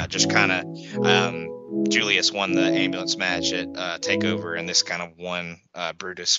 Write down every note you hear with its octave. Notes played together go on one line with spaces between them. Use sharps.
G#2 E3 C#4 F#4
B2 G#3 B3 G#4 B4
C#3 G#3 E4
C#3 E3 C#4 E4
E2 E3 C#4
G#2 G#3 E4 B4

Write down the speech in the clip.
Uh, just kind of. Um, Julius won the ambulance match at uh, Takeover, and this kind of won uh, Brutus